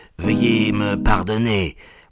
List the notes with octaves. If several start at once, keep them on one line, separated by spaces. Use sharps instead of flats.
B2 D3 G3 G#3 B3 D#4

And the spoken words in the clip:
veuillez me pardonner.